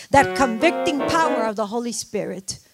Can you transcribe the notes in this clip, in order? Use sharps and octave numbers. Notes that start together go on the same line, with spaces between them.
F#3 F#4
A#3 C4
A2 D#3 E3 F#3 A3 D4
B3 C#4 D#4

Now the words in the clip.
That convicting power of the Holy Spirit.